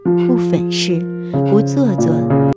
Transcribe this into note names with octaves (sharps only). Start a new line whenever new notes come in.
F3
C#3
A#2
C#3